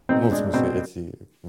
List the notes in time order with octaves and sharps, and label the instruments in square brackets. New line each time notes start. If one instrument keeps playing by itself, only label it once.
[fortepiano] B2 C4 D#4
G#3 D4
B2 C4